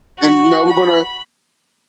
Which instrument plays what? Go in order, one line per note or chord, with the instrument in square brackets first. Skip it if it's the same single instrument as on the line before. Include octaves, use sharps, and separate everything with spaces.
[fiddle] F#4
B5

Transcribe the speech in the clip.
and you know, we're gonna